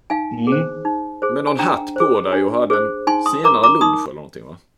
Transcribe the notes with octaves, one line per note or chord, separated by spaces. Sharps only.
D#4 F5 G#5
G#4 C5
D#4
G#4 C5
G#5
D4 G5 A#5
G#4 C5
D4
G#4 C5
D#4 G#5 C6
C6 D#6
A#4 A#5 D6
A#5 D6
D#4 C6 D#6